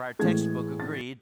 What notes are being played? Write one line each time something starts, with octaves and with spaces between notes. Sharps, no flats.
A2 E3 G#3 G#6
A6